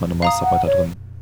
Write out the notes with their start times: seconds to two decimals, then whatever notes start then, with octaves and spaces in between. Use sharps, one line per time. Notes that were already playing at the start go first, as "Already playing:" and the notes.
0.22 F5 A#5 D#6
0.43 F#5
0.66 C#5